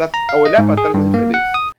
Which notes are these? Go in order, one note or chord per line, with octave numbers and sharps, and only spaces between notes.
A#5
F5
D#5
G#2
G#4
G2
A#3
F#5
D#6